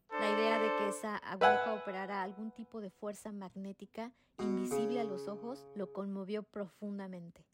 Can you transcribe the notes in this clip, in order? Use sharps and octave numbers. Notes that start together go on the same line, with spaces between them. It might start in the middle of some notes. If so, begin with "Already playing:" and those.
D4 A4 C5
B4 E5 F#5 G#5
B2
C#3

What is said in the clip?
La idea de que esa aguja operara algún tipo de fuerza magnética invisible a los ojos lo conmovió profundamente.